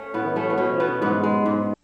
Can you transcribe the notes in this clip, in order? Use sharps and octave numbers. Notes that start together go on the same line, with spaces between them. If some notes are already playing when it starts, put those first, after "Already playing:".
Already playing: A3 C#4
A2 B3
A3 C#4
B3
B2 C#4
B2 B3
G#2 B3
G#3
G#2